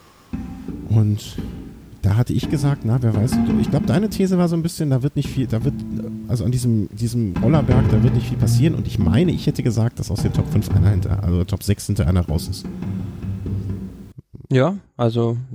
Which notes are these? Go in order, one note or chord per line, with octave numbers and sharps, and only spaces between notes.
C4
D4
D#4
D4
C4
A#3
A3
G3
F3
C3
A2
G2
A2
A2
A2
A#2
C3
A#2
C3
A#3
D4
C4
D#3
D3
F2
G2
G2
F3
G2
F2
G2
G2
G2